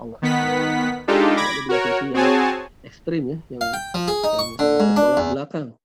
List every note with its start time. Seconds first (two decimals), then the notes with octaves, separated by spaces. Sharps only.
0.22 D#3 B3 F#5 B6
1.08 G#3 D4 D#4 F4 G4 A4
1.37 B5 D6 G#6 A#6
1.69 F#4 A#4 C#5
2.14 C4 F#4 G#4 C#5 G#5 A5
3.61 F5
3.73 G5
3.94 F3
4.08 G#4
4.24 D#4
4.39 C#6
4.59 D3
4.80 G#2
4.96 D4
5.17 E2